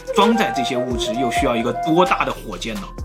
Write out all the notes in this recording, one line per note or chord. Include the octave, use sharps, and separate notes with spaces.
C5
A#4
G5
F5
D#5
G4
F4
D#5
F5
F5
D#5
F5
C5
F5
G5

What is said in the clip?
装载这些物资又需要一个多大的火箭呢？